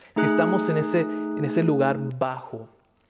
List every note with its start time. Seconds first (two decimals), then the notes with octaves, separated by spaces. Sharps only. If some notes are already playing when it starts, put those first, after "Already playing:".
0.16 A3 D#4 G#4 F#6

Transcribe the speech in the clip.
si estamos en ese, en ese lugar bajo,